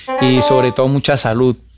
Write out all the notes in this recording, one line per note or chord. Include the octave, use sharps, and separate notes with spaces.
C4
C#4
G#4
D4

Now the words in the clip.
y sobre todo mucha salud.